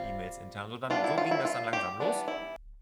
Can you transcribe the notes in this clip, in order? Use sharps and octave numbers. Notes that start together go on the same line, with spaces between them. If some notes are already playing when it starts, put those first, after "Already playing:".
Already playing: G3 C4 F4
G3 B3 D4 F4
E4
F4
E4
F4
G4
E3 G3 B3 D4
E4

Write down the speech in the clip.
E-Mails intern. So dann so ging das dann langsam los